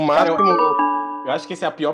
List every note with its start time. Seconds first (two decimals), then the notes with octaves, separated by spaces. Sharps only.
0.18 D4 E6
0.38 D6
0.49 A4 C#5
0.59 B5
0.79 D4 B5